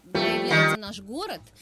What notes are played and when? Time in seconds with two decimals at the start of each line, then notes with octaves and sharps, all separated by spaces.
0.15 F3 G3 A3
0.50 D#3